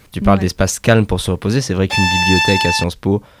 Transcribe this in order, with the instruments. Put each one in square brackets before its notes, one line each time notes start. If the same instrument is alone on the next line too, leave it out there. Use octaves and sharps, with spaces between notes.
[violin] A5